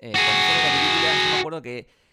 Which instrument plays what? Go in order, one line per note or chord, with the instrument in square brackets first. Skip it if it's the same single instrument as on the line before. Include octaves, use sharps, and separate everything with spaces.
[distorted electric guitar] F#4 G#4